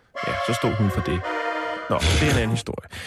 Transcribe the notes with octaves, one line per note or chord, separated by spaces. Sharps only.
C#5 D5 E5 F5 C6 C#6
F#4 C5
D#4 A#4 B4 D5 D#5 F5
D#2 A#2 A#3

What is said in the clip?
ja, så stod hun for det. Nå, det er en anden historie.